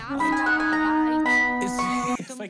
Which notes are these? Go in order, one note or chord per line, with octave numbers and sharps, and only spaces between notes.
C#4
D#4 B5
G#5
F#5
G#5
A#5
B3 B5
C#6